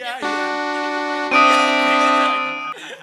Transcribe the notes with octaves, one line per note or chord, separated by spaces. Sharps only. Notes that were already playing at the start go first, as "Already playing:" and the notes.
D4 F#4
C4 D4 E5 D#6 D7 D#7